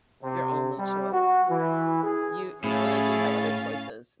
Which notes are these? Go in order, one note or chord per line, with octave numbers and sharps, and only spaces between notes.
C3
G3
F#4
E3
G#4
A2 C#4 E4 G#4 F5 A6